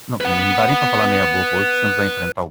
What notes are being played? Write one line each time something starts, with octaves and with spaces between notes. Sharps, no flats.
B4 F#5